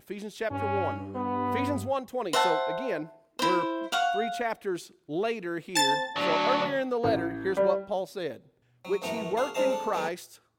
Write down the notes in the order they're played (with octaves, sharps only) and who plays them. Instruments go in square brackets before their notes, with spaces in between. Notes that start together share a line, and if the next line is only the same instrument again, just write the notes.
[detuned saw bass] G2 [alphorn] C#4
[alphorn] B3
[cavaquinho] C5 E5 F#5 A5
E4 C5
F5 F#5 C#6
[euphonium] C4 [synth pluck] A5 A6
[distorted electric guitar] D2 F#3 [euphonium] D4
[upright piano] A1
G3
[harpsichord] F#3
A1 F#2 A3 B3 F#5 A#5
A#3 D4 F#4 G#4 F5
G3 G#3 C4 F5 A5 A#5
D4 A4
B2 F#3 G#3 B3 D#4 A4